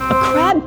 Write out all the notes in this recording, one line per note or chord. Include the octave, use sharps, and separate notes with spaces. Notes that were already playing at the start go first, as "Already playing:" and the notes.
Already playing: C4
C5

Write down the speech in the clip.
a crab